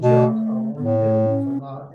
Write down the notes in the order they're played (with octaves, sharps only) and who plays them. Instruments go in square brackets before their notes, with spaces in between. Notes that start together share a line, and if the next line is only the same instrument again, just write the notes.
[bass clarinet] B2 [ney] A3
[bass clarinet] A2 [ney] B3
[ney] B3
A3
C#4